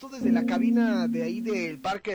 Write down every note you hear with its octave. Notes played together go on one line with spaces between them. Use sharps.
A#3 C4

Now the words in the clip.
tú desde la cabina de ahí del parque